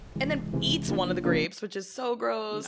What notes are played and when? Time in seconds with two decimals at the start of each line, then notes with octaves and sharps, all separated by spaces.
0.15 C#2 C3 E3 G#3
0.52 C#2 C3 E3 G#3
0.88 C#3 F3 A#3 D4 F4
1.25 C#3 F3 A#3 D4 F4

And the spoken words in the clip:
And then eats one of the grapes, which is so gross.